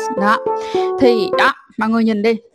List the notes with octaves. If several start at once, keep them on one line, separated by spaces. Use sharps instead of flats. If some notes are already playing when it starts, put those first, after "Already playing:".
Already playing: A4 A5
C5
A4
F#4
F#4
C5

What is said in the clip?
Đó. Thì đó, mọi người nhìn đi